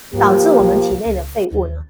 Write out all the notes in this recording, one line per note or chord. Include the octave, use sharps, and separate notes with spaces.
F3 A#3 G4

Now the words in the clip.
导致我们体内的废物呢